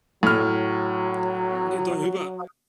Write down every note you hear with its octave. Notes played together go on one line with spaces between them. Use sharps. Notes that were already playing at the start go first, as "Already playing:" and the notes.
A2 F#3 F6